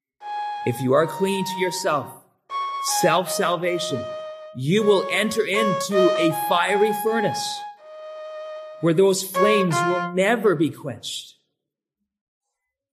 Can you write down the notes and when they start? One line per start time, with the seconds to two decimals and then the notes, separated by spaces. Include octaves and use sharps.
0.23 G#5
0.98 A#5
2.51 C#6
2.89 G#5
3.27 D#5
3.64 D#5
4.79 C#5
5.54 C#5
5.92 D#5
6.31 G#5
6.68 G#5
7.07 G#5
7.83 D#5
9.35 C#5
9.72 F4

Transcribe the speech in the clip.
If you are clinging to yourself, self-salvation, you will enter into a fiery furnace where those flames will never be quenched.